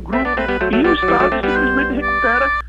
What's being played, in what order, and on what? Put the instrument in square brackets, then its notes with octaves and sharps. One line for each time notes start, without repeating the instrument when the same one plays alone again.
[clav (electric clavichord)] A3 C4 [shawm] E5
[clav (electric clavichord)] B3 D4 [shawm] D5
[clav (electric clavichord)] A3 C4 [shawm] B4
[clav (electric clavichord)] G3 B3 [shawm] B4
[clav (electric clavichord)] F#3 A3 [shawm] C5
[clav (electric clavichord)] F#3 A3
[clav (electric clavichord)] G3 B3 [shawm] D5
[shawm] D5
[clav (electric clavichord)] F#3
E3 G3
F#3 A3
A3 C4
[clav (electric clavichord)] G3 B3 [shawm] B4
[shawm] C5
D5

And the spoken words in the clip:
grupo e o Estado simplesmente recupera